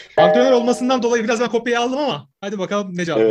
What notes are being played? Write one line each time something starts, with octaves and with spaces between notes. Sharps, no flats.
F4 A4 D#5 F#5 G5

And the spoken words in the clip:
antrenör olmasından dolayı biraz ben kopyayı aldım ama hadi bakalım ne cevap Evet.